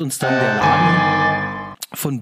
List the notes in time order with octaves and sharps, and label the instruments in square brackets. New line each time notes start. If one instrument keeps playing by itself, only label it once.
[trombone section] C3 [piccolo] D#5 [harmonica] F#5 G5 A5
[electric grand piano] G1 G#5 [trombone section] D#3 [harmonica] B5 C6 D6 [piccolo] A6